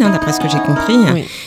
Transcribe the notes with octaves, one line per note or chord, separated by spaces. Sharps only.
D#4 E4
D#4
B3
C#4
E4
D#4
C#4 A#4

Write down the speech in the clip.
hein, d'après ce que j'ai compris, Oui.